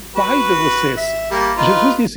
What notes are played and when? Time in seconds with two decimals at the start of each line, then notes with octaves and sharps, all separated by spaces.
0.16 F#4 B4
0.97 E5
1.31 G3 A#3
1.57 D#4 F4 B4